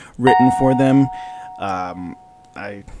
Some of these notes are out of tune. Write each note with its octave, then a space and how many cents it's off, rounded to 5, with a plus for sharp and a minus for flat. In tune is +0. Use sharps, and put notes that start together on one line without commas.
F#5 +0 A#5 +0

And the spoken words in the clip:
written for them. Um, I